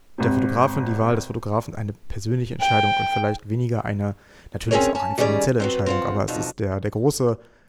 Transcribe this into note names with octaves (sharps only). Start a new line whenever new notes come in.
G#1 C3
G5
C4 C#4 F4 G#4 A#4 C#5
C#4 A5
D#3 G3 C#4 G#4 D5
F#3 B3 C4
C4 F4 F#5
F2 B2 D4 D#4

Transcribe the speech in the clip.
der Fotografin, die Wahl des Fotografen eine persönliche Entscheidung und vielleicht weniger eine, natürlich ist auch eine finanzielle Entscheidung, aber es ist der, der große